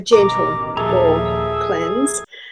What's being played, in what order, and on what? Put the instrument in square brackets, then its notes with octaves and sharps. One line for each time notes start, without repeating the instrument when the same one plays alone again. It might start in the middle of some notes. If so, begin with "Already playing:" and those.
[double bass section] A1 B2 D#3 [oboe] A#5 [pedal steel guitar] D6
[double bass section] D#2 A#2 F3 [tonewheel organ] G#4 [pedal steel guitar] A4 A#5 [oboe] E5